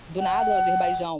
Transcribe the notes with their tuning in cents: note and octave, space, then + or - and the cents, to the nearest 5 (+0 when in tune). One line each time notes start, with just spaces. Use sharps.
F#5 +25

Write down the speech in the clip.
do nada o Azerbaijão,